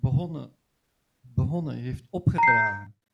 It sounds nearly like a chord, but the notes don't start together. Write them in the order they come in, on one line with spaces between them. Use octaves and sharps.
A#5 C7 G6